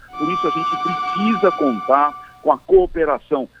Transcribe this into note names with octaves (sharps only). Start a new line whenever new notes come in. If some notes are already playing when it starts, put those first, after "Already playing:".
F#5 D6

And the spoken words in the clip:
Por isso a gente precisa contar com a cooperação.